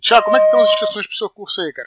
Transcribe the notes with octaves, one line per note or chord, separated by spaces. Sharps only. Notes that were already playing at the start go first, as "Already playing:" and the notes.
D#5 C6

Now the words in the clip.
Tiago, como é que estão as inscrições pro seu curso aí, cara?